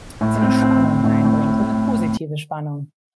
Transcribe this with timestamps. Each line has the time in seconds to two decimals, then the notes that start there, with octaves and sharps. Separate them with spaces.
0.21 A2
0.41 C4
0.62 C4
0.83 C4
1.04 A2
1.24 A2